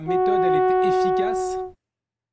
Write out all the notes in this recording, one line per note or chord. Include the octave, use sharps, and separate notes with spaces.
F#4